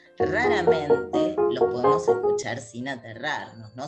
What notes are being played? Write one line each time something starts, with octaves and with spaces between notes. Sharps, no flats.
F2 D#3 F#4 A#4
F4 G#4
F#4 A#4
F#4 A#4
D#4 F#4
F4 G#4
F#4 A#4
G#4 C5
F#4 A#4
G#4